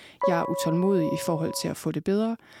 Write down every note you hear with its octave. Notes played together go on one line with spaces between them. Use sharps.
C#5 B5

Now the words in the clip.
Jeg er utålmodig i forhold til at få det bedre,